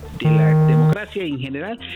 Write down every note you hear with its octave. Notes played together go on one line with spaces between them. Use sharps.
D#3